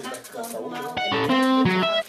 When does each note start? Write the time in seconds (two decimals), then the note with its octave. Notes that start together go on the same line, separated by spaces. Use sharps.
0.98 F#5
1.12 C#4 A4
1.29 C4
1.65 F#3
1.82 E5